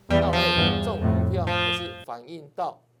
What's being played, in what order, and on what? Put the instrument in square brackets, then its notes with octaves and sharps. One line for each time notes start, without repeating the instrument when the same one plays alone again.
[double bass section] E2 [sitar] G3
[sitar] F3
[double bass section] E2 G2
F2 A2
[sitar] F3